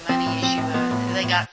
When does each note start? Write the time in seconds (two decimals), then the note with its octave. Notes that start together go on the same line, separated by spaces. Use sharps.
0.09 F3 C4
0.26 A2
0.42 F3 C4
0.58 A2
0.74 F3 B3
0.91 A2
1.07 F3
1.23 A2